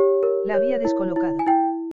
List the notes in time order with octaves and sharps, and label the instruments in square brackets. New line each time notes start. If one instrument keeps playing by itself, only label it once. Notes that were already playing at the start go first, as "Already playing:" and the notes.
Already playing: [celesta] G4 C#5
A#4
C#5
E4
E4
G#5
E4 G5